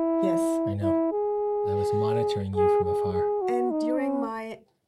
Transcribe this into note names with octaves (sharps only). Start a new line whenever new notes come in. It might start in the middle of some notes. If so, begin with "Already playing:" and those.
Already playing: E4
E4
G#4
G#4
G#4
G#4
F#4
D#4
C#4